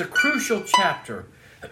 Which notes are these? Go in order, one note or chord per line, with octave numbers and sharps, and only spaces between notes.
F#6 D7
B5